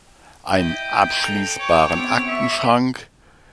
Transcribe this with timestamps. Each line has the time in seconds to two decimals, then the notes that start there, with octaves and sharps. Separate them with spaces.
0.53 E4 D#5 G5
1.20 A4 A#5
1.58 C#5 D6
1.95 B3 C4
2.28 E5 B5 C#6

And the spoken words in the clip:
einen abschließbaren Aktenschrank,